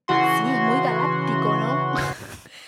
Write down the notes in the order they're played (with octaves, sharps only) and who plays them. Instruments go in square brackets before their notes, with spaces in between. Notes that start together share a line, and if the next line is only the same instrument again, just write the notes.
[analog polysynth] C#3 E3 F#4 C6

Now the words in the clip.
Sí, es muy galáctico, ¿no?